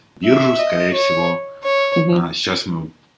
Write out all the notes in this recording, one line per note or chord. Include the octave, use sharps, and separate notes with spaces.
E5
D#5
C#5
C#5